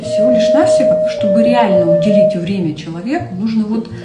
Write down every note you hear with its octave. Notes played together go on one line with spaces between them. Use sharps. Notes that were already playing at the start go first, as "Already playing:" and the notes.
D#5
D5
D5
D5
D#5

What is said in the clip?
А всего лишь навсего, чтобы реально уделить время человеку, нужно вот,